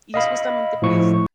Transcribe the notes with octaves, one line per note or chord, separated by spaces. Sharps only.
D#5 F5 B5
A2 F3 C#6